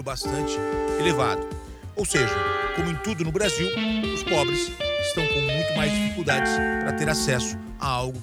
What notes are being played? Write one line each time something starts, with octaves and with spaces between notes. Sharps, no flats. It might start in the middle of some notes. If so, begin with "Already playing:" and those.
D4 G4 A4
C4 D4 G4 G#4 F6 B6 F#7
A#4
A3
G4
F4
D5
A4
D#5
G#3
A3 F#4 F5 G5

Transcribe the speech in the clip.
bastante elevado. Ou seja, como em tudo no Brasil, os pobres estão com muito mais dificuldades para ter acesso a algo